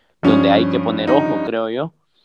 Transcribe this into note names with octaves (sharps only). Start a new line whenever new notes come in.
G2 F3 C#4
D#4